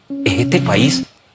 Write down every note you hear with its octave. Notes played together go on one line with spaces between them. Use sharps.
C#4
C#4
C3
F3
C4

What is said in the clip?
es este país